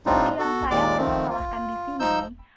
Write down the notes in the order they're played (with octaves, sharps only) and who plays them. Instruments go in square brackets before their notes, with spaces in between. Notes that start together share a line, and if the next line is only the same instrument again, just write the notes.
[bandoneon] A2 G3 C4 D4 D#4 F4
F#4 A4
D#2 A#2 G#3 D5 D6
D#3 F3 A3 C4
F4
F3 D#4 E6 G6